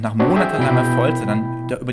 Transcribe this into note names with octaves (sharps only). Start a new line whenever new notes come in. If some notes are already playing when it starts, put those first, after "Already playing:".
C4 D4 F#4
G#4 E5 G5
B2 E4 G5 B5